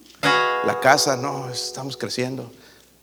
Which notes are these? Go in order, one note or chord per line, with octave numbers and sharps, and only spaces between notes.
F#4 G#4 B4 D#5 F5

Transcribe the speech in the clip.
La casa, no, estamos creciendo.